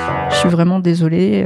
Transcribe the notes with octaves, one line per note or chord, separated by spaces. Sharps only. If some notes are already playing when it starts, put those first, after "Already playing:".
Already playing: E2 F#5
F#1
D5